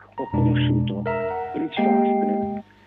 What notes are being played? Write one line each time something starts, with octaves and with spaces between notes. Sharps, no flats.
A#5
F2 B2 G#3 D4
A#4 E5 A#5
F#5
G#3 A#3 G4 D#5 G5 C7